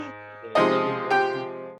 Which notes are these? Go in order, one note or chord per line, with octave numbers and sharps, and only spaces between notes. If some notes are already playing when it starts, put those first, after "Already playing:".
Already playing: G#2
C3 F3 G#3 C4 D#4 D#5
G4 G5